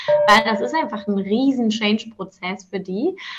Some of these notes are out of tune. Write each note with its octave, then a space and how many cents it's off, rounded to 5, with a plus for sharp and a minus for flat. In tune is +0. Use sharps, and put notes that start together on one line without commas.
D5 +20 A#5 +0